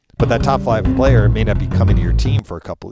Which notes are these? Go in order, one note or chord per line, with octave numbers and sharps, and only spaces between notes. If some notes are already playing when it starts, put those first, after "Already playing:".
C#3
G3
F#2
C4
A#1
A1
D#1
C3
F#2
A1
A1
G#2